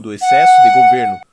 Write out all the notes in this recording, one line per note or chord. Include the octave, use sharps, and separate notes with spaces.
F#5